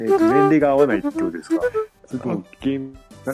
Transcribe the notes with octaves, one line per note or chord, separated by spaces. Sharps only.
G4
E4
G4
A4
E4
D4
E4
E4
B4
A4